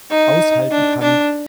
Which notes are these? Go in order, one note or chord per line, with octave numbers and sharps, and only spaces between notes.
D#4
D4
D4